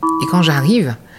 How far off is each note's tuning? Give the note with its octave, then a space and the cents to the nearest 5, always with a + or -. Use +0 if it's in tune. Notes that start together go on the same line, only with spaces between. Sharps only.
E4 -35 B5 +0 D6 -45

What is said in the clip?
Et quand j'arrive,